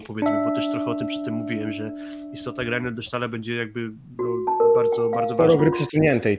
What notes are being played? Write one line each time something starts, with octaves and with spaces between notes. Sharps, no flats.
D4 E5
F#4
A5
A#4
A#4
G5
F5
F#5
F4
C6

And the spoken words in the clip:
powiedzmy, bo też trochę o tym przedtem mówiłem, że istota grania do Sztala będzie jakby no, bardzo, bardzo Sporo ważna. gry przesuniętej,